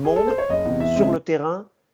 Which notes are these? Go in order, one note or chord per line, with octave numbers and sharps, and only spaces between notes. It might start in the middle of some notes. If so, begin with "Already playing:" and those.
G#4
A4
C5
C#5
F#1 D#5
E2 C3
E2 E5
C#3 G#3 C4